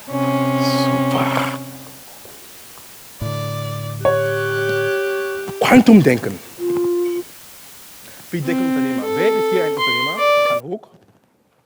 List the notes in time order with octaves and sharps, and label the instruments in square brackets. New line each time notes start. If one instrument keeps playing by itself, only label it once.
[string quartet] C3 C#4
[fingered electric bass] A2 D3 [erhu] D5
[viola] G4 [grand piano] C#5 [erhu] F#6
[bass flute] F4
[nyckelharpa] C4
A4
C6
D5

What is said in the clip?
Super. Quantumdenken. Wie denken Unternehmer? Wer ist hier ein Unternehmer? Hand hoch.